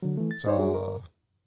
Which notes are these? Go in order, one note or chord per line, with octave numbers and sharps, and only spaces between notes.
D3 F#3
E3 A3
A6
D#4 C5 C#5
G3 D4 F#4 G#4
A#4